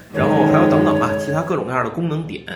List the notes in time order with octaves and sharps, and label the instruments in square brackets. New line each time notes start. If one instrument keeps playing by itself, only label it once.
[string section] F#2 D3 G#3 [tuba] D#3 [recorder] C#5